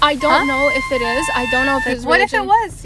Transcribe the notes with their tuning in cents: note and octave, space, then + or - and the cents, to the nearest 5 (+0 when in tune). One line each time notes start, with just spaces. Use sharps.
C6 +5
A5 +25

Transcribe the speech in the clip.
i don't Huh? know if it is i don't know if Like, his what if it was?